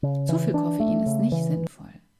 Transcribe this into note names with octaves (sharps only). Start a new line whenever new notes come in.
C#3
E3
D4
A3
C#3
E3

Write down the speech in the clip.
zu viel Koffein ist nicht sinnvoll.